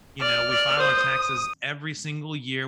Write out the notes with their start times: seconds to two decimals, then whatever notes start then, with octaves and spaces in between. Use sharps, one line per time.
0.21 D5 F6
0.50 D5
0.79 C5 D#6